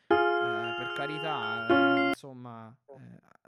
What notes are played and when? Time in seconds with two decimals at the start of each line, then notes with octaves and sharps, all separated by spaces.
0.10 F4 G#4 F6
0.38 F6
0.64 F7
0.90 F6
1.17 F7
1.43 F6
1.70 C#4 F4 F6
1.97 C7